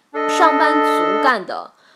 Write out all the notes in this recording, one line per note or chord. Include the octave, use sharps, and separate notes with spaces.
D4 A4 D#5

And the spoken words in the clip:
上班族干的。